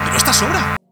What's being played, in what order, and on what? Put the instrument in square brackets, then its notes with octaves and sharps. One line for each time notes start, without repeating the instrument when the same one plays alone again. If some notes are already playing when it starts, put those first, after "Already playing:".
Already playing: [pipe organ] F2 D3 G#3